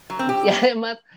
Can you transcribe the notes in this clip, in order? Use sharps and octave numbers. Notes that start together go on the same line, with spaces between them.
F#3
C4
G4